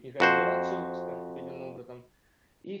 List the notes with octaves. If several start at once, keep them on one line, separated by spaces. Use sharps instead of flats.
F2 F#4 C5